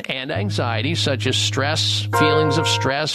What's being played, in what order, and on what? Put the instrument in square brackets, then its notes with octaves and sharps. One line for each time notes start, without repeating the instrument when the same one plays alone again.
[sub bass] G#2
[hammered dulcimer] A#4 C5 F5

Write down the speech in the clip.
and anxiety, such as stress, feelings of stress,